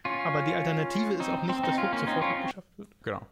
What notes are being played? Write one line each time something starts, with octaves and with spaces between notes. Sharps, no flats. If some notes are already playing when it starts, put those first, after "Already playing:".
C#4 F4
C4 D#4
C4
C4 D#4
C#4 F4
A#3 C#4
C4 D#4
C#4 F4
C4